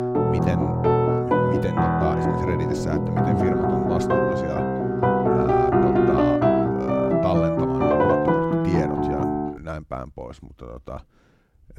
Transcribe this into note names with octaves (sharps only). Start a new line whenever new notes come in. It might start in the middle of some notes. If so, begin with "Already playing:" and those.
Already playing: B2
E1 A4
E2
E1
B2 A4
B2
E1 B4
E1
E2
B2
E1
B2
E1
E1
C2
B2
C2
B2
C2 C5
C2
C2
B2
C2 B4
B2 A4
B2 G4
C2 F4
B2 F4
B2 D4
C2 E4
C2
C3 D5
E3 E5
E3 D5
C3
D2 D5
C5
D2 B4
C5
E3 B4
E3
D2
D2
D2